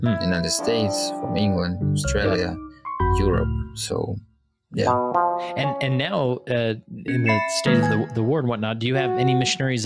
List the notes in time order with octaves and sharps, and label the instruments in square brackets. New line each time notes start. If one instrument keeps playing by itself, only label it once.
[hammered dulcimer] E4
D3 F3 G3 D4
[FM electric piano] G2 D3 G3
C2 C#5 F6
D#4 D6
C6 C#6
G1 F2 F#4 B5 G6
C#2 A2 F6
[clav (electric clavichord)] B2
F3
C#4
[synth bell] C#4
E5 B5 A6 C7 C#7 E7
D#3 G#3 A#3 B4
G#5 G#6
[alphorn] F#4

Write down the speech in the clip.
the United States, from England, Australia, Europe. So, yeah. And and now uh, in the state of the the war and whatnot, do you have any missionaries